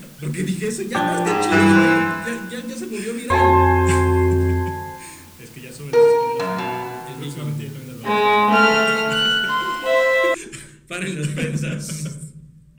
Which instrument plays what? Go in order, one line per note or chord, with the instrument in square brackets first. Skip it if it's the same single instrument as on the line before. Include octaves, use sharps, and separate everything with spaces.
[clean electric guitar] F3 D4 G4
[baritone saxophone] G#2 [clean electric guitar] G4
[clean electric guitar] G2 [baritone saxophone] E3
[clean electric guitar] C5
[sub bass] F2 [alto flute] F#4 [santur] C5 G#5 A5
[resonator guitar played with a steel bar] A#4
F#2
B2
[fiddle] G#3
A3 F6
F#6
C6
C5 E5